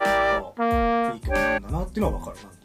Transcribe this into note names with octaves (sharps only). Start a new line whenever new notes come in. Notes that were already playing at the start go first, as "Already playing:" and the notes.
Already playing: E4 G4 A#4 D5
A#3
D4 G4 C#5 G5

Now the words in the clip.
ああいい曲なんだなっていうのは分かるなと、